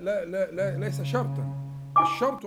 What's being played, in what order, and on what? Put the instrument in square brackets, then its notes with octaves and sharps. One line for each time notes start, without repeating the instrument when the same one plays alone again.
[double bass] C#3
[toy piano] E4 G#5 D6